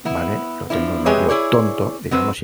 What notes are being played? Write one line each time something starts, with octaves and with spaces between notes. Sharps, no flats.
B3 E4
F3 D4 E4
G#3 G4 G#4 B4 C#5 E5
E4 G#4 C#5 D5
F#3 C4 B4